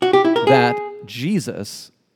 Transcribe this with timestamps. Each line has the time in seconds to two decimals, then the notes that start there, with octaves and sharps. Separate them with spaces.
0.02 F#4
0.13 G4
0.25 E4
0.36 A#4
0.47 G#4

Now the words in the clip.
that Jesus,